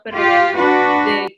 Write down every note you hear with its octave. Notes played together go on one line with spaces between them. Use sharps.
F4 G4 F5
D4 F#4 B4